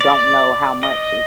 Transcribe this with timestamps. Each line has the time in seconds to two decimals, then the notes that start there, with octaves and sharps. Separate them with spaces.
0.01 D5
0.83 D#5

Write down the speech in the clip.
don't know how much is